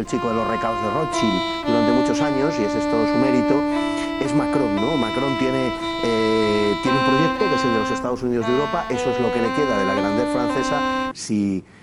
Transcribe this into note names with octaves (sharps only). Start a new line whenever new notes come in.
F4
E4
D4
D4
E4
D4
E4
E4
C4
C4
A3
B3
C4
D4
C4